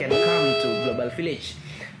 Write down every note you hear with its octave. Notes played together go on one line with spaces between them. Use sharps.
G#4 E5